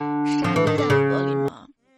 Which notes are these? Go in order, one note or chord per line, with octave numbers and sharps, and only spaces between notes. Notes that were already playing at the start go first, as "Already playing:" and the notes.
Already playing: D3
F3
E3
D#3
D3
C#3